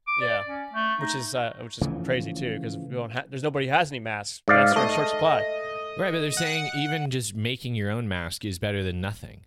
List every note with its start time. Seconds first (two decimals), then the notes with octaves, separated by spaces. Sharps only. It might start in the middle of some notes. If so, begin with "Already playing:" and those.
0.07 D6
0.21 D5
0.47 C#4
0.73 A3
1.00 D#4
1.81 C#3 E3 F3 A3
4.48 G#2 D5 F5
4.76 A3 D#5
6.37 F#5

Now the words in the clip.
Yeah, which is uh, which is crazy too, because we don't ha- there's nobody has any masks. Masks are in short supply. Right, but they're saying even just making your own mask is better than nothing.